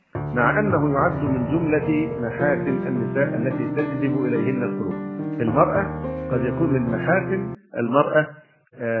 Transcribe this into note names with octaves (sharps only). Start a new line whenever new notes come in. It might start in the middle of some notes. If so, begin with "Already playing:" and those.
D2
D3
D2
F1
F1
F1
A#3
A#3
F3
G3
C3
D#3
D4
D4
D3
G3
G3
D4
D#3
D#2
D#2
C4
C3
C3
F3
F3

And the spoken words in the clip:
مع أنه يعد من جملة محاسن النساء التي تجذب إليهن القلوب في المرأة قد يكون من محاسن المرأة